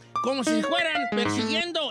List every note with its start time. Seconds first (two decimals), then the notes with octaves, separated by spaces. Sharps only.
0.16 D6
0.47 D#4
0.64 C#5
0.79 B6
0.95 F5
1.12 G#3
1.25 G#2
1.39 A3